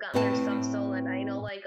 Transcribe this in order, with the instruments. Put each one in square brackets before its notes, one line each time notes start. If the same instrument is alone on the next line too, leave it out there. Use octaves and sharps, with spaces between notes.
[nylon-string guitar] A2 C4 B4 F#5 A5